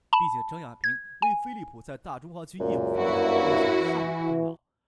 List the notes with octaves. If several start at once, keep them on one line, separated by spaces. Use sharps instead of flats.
A5 B5
G#6
G#5
C#2 F#2 A#2
G2 A#3 E4 F#4
E3